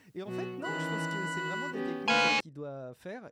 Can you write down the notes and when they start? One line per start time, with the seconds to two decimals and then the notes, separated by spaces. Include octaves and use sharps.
0.25 B2 F#3 F#4
0.64 D#3 E3 C#4 B5 F#6
1.38 F#4
1.72 B3 C#4 G4
2.08 D3 A3 A#3 B4 C5 F5 G#5